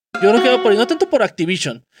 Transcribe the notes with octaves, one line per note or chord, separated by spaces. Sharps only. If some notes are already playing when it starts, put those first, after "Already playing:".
F5
F#4